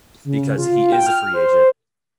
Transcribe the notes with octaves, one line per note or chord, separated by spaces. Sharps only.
C#3
F4
G5
F6
C5